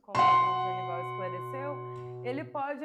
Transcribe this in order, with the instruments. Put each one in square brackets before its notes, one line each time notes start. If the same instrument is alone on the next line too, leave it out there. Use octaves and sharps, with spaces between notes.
[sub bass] B2 [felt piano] F#5 C6